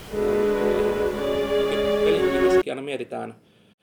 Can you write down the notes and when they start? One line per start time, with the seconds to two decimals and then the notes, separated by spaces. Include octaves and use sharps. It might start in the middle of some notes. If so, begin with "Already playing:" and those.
0.11 D3 G#3 D4 F#4 B4
1.13 G#3 C#4 G#4 D5
2.16 F#3 C#4 F#4 C#5